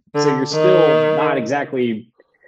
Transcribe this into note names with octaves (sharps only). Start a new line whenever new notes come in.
D3
D#3